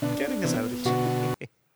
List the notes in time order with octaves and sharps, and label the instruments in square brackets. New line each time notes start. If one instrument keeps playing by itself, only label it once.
[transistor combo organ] B2 D3 [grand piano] D4
[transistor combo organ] C3 E3 [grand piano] B3
[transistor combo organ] B2 D3 [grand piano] F#4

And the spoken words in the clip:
getting us out of here.